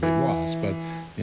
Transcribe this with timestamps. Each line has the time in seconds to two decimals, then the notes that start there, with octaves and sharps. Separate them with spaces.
0.03 E3